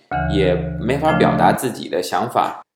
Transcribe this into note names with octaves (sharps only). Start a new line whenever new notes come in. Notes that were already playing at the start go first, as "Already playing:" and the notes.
D2 C#3 E3
C#3 F3 A3 D4